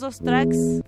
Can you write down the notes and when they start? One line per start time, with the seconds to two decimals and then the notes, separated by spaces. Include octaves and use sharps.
0.22 E2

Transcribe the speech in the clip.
dos tracks